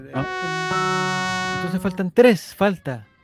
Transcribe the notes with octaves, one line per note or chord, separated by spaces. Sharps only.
F#4
F#3 E6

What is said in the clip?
de- Ah. Entonces faltan tres, falta